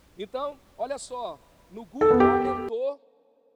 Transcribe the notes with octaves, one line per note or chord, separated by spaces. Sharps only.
A4
B3
G4